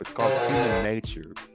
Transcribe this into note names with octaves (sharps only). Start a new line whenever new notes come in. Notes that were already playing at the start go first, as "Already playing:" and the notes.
C3
A#2
A#2
A2